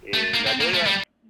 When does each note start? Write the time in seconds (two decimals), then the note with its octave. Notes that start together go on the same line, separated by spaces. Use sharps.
0.14 A3
0.34 A#3
0.47 C4
0.61 A#3
0.74 A3
0.86 G3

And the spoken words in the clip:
Eh, la nueva,